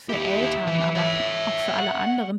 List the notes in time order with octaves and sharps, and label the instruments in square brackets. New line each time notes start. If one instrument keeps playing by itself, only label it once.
[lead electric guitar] D#2 G4 [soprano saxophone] E4
[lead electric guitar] E3
C#5 E5
[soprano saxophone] F#5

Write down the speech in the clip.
für Eltern, aber auch für alle anderen